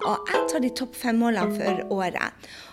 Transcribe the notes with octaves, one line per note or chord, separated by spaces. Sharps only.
G#4 B5 D6
E4 G#4 B4 C5 A5
G#3 G#4 E5
F#4 D5